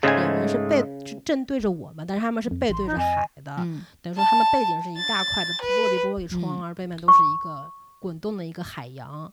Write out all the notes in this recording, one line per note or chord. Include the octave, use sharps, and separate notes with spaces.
G#2 C#3 G#3 A3 G#5
F2
A1 C6
D#4
F2 D#5 G#5
A5
A6
B4
C#6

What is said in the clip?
演员是背是正对着我们，但是他们是背对着海的，嗯等于说他们背景是一大块的落地玻璃窗，嗯而背面都是一个滚动的一个海洋。